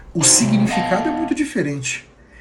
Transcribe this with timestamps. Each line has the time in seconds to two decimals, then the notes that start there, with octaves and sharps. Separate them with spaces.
0.21 D4 D#4 F#4 C5
0.38 C3 F#3
0.69 B3 D#5 F5 A5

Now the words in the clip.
o significado é muito diferente.